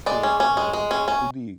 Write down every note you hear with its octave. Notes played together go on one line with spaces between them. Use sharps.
G#3 D5
C#4
C#4
G#3
G#3
C#4
C#4